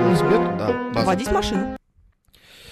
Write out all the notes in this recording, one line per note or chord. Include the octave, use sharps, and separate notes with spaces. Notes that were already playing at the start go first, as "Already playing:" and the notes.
Already playing: F3 G3 G#3 B3 F4
B3
C4
G#3
C4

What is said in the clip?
Велосипед, да. Водить машину.